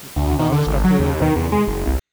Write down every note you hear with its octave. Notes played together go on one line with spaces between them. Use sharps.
D2
D#3
D3
G#1
F#3
D#2
D#3
E2
G#3
F#1
C2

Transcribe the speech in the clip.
finale Staffel dann